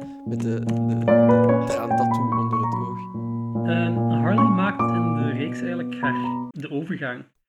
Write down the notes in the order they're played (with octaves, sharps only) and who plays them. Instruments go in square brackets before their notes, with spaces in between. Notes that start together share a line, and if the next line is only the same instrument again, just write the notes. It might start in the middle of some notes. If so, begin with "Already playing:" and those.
Already playing: [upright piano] C#4
A#2
A#2
A#2 D5
B4
C#4 C#5
C#5
A#2 G5
B5
A#2 C#6
C#6
A#5
F#3 B5
A#2
A#2
A#2
C#4 C#6
A#2 D6
B2
B3
B2 B5
A#5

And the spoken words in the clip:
met de, de, de traantattoo onder het oog? Ehm, Harley maakt in de reeks eigenlijk haar, de overgang.